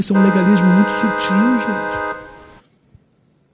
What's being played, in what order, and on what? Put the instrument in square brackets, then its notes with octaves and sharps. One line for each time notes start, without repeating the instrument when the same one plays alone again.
[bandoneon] D#4 G#4 B4 C5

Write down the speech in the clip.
isso é um legalismo muito sutil, gente.